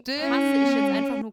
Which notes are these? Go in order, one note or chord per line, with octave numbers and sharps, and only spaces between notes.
C#4